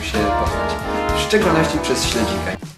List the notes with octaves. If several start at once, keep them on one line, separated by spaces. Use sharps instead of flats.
D#4 F4 D5
G#3 A3 D4 G#4 A#4
G#3 A#3 C4 D#4 F4
D3 F#3 A3 B3 D4 D#4
F#2 E3 B3
A#2 G3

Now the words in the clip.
się poznać. W szczególności przez śledzika.